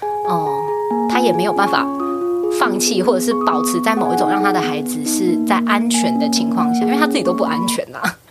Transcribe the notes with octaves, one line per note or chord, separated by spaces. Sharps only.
G#4 G#5
G#4 G#5
G#4 A#5
G#4 A#5
A#3 G#5
F4 G#5
G#4 G#5
C#4
C#6
C#4
F4 D#6
F4
G#4
B3
G#4
B3
G#4 C#6
D#6
B3 C#6
B3
G#4 F#5
G#5
D#4 F#5
G#4
B3
B3
D#4
A#3
A#3
A#3
A#3 G#5
C#4
A#3
A#3 F#5
G#4
C#4
A#3 C#6
A#3 B5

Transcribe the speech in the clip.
嗯，他也没有办法放弃，或者是保持在某一种让他的孩子是在安全的情况下，因为他自己都不安全呐、啊。